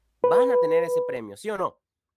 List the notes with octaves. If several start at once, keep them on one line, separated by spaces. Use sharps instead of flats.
B4